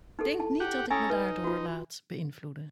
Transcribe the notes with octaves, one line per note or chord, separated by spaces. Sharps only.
D#4 G4 A4
E4 A5
G4 F#5
C#4 A4 G#5 A#5 D#6
D#4 B4
F4 F#4